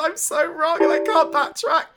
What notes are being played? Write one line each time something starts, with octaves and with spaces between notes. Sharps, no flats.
E4 G4 D5 A5